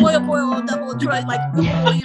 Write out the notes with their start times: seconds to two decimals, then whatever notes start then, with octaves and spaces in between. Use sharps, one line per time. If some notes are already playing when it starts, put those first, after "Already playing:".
Already playing: F#2
0.12 B3
0.32 B3
0.52 A#3 E5
0.72 A#3 D5
0.93 B2
1.12 B2 F#5
1.32 C#3 F#5
1.53 E3
1.73 E3 E5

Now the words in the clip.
boil boil double try like the little you